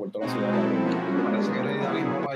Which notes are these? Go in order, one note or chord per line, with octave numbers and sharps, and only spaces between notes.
B2 G#3 C4 D#4 F#4
C4 E4 A4
F3 A#3 C#4 F#4
G#3 B3 D4
D#3 G3 A#3
D3 F#3 B3 E4 G#4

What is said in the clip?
por toda la ciudad, cabrón. Parece que. Rey David va para